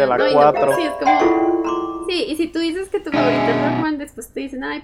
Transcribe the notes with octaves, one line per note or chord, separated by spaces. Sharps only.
G4 G#4 A#4 C5 D#5
G4 E5 F5 A#5
D5 B5 C#6
D5 E5 F#5 G5 B5 C6
E4 F4 G#4 A4 D#5 C#6
A#5 C6 D6
B2 G#3 C#4 D4 E5